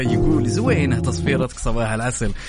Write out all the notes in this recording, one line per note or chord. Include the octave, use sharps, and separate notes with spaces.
G#2 D#3 G3 F4
F2 C#3 E3
E3 G3